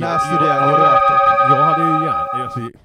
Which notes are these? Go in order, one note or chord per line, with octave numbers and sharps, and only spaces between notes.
C#5 G5 D#6